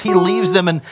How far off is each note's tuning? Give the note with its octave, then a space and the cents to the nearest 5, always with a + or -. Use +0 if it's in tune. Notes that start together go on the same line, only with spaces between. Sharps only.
F#4 -10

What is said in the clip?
he leaves them. And